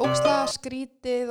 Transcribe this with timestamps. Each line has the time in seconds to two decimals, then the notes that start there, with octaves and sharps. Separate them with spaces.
0.04 C3 D5
0.24 F3 D#5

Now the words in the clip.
ókslega skrítið